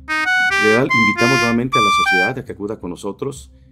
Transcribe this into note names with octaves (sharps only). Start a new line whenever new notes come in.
D#4
F#5
G4
C6
F4
D6
G5